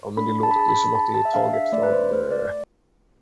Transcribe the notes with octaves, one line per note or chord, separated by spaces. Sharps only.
D4 B5
A5
B5
G#4 A5
B5
G#4 A5
A5
E5
D4 F5
E5
A3 D5
B4
C5
A3 C5
D5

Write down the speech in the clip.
Ja, men det låter ju som att det är taget från... Eh,